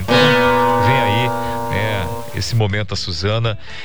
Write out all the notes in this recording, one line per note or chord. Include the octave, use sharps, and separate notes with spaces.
A#2 B3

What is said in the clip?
Então, vem aí, né, esse momento a Suzana